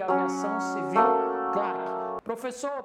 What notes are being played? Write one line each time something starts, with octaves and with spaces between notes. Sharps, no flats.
F#3 C#4
A3 A#3